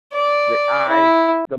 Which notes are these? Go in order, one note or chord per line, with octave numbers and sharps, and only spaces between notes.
D5
E4